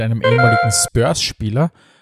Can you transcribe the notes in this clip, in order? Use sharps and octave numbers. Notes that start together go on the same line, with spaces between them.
C5
A#4
F5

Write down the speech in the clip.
einem ehemaligen Spurs-Spieler